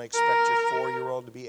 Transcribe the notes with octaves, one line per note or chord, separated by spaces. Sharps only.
A#4